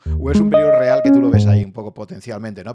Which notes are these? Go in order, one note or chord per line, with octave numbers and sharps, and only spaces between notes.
D#2
G#3
D#5
C#4
G#2